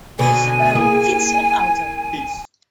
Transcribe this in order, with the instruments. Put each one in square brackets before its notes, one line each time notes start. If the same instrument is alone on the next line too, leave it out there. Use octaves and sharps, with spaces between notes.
[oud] B2 D3 [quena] G#5
[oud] A#3 E4 G#4